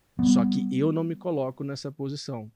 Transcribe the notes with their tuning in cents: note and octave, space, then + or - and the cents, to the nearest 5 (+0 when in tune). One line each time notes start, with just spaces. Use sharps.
G3 +0 B3 +0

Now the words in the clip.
Só que eu não me coloco nessa posição.